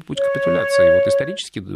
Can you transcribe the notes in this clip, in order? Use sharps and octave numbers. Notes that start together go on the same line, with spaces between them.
C#5